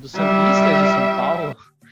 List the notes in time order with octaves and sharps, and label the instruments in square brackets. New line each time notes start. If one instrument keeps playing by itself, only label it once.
[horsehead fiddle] G3 E5